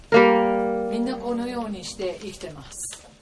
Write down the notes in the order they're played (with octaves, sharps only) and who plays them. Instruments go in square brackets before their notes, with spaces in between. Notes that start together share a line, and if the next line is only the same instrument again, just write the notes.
[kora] G3 A#3 A#4